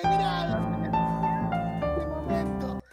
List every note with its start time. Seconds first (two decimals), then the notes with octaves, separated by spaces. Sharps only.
0.04 A1 G5
0.49 A2 F3
0.93 A1 A5
1.23 A5
1.38 A2 F3
1.52 F5
1.82 D2 D5
2.26 C3 G3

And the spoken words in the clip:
grados en este momento.